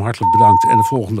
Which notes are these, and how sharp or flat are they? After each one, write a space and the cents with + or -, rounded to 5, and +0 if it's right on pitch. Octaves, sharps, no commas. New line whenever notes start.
A#5 -40